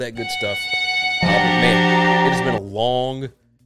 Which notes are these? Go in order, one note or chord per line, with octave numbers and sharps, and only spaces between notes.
F#5
F3 D4 F#4 G4 A#5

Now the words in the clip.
that good stuff. Uh, but man, it has been a long,